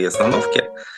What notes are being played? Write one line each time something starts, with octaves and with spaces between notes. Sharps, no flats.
C#5
F#4
A#4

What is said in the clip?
и остановки.